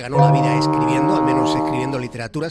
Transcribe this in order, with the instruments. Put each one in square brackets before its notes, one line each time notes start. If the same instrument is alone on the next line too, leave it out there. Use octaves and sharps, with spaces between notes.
[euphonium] D#2 [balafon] D3 F5